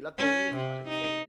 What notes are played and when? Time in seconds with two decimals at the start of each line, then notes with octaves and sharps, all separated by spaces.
0.18 C#4
0.56 C3
0.88 D#4